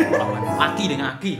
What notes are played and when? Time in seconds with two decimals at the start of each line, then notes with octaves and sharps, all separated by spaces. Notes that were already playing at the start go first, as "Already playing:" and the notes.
Already playing: G#2 G#3 D5 F#5
0.23 B5
0.35 A5
0.45 F#2 E3 A3 E5 G#5